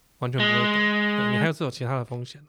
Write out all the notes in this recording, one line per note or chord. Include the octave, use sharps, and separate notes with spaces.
G#3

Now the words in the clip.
完全不会得。对，你还有是有其他的风险。